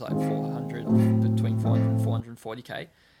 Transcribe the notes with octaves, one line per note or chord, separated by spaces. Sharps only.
D#3 G#3 C4 F4
A2 F#3 A3 C4
A2 F3 A3 C4